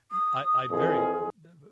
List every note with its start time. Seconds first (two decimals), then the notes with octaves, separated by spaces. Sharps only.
0.11 D#6
0.71 F2 E3 G#4 A#4